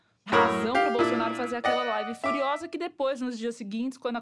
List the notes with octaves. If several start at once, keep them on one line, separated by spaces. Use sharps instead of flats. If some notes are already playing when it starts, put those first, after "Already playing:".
F#2 A2 A#4 C#5 B5 D#6
G4 F5
A#2 D4 E4
D5 D#5 F#5
E5 D6